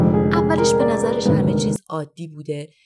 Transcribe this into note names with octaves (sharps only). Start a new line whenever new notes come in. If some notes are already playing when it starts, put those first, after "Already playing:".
Already playing: F1 F2 D3 F3 G#3
G#4
G#4
A#4
D5
B4
F1 D#2 D3 G#3 B4
A#4